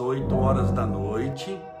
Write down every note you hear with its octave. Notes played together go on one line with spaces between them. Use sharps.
G1 F#2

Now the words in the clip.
8 horas da noite,